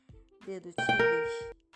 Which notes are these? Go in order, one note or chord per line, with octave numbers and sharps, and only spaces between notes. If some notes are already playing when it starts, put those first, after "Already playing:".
G5
G5
A#4